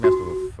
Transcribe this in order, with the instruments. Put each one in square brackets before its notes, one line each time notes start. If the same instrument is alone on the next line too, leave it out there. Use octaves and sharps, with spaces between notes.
[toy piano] F#4